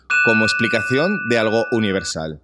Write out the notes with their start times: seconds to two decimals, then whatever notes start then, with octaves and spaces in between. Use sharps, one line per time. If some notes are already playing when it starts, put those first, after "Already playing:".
0.10 D6 F#6 D#7 E7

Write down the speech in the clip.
como explicación de algo universal.